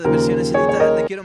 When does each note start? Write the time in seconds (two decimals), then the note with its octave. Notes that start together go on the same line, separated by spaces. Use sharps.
0.05 D#2 C#3 F3 A#3 A#4
0.29 A#4
0.54 G#4 C#5
0.69 C#5
0.79 A#4 D#5